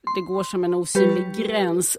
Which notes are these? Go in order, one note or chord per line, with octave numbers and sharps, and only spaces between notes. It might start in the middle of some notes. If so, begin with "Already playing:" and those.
C6
G3 G4 B4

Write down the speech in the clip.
det, går som en osynlig gräns,